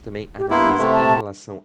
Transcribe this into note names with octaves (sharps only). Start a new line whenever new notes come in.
G4
A#3 B3 E4 C6
C3 A3
A5